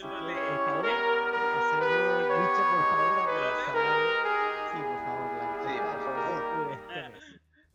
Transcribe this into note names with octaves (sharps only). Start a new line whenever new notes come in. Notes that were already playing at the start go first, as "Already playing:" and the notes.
Already playing: G#3 C#4 E4 G4
C#5
G3 B3 G4 A#4
A#4
B3 G4 B4
C#5
G#3 D#4 G4
B4
G#3 D#4 G4 A#4
G#4
G3 B3 E4 G#4
G3 A#3 D#4 G4
A#4